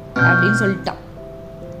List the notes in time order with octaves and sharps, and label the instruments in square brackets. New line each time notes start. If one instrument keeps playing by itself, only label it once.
[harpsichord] B2 [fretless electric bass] C4 [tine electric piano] F6 G6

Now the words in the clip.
அப்படின்னு சொல்லிட்டான்.